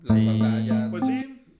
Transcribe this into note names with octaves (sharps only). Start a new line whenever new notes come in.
A2 A3
A3
A3
C4